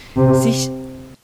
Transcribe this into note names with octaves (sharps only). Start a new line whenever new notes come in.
C3